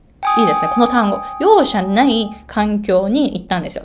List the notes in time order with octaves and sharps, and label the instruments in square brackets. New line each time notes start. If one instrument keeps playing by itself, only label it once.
[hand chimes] G5 G#5 D#6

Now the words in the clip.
いいですね、この単語。容赦ない環境に行ったんですよ。